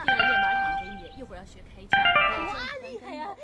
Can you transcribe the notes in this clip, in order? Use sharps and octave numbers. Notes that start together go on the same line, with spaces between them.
G5
F5
G5
G5
F5
D5
E5